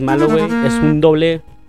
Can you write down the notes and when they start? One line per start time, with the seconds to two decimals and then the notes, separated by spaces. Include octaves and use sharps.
0.08 D#4
0.18 E4
0.28 A3
0.38 G#3
0.49 A#3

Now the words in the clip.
malo, güey, es un doble,